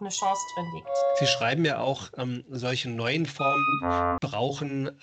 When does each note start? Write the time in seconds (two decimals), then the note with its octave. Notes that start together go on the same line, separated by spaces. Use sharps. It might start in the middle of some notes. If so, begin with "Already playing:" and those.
0.20 B5
0.85 C#5 F5
3.39 D#6
3.81 F2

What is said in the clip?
eine Chance drin liegt. Sie schreiben ja auch, ähm, solche neuen Formen brauchen